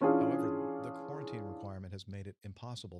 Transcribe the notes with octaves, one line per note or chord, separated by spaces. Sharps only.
E3 C#4 D4 F4 G#4